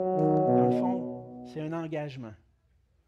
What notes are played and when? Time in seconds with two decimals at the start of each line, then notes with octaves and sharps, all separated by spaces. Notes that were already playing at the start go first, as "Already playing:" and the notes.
Already playing: F#3
0.16 D#3
0.47 B2